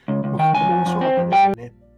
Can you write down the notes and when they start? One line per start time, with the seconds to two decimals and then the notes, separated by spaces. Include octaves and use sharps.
0.08 C#2
0.24 C#2
0.39 D#3 G5
0.55 C#2 G#5
0.70 F2
0.86 F2
1.01 C4
1.17 F2
1.32 G3 G5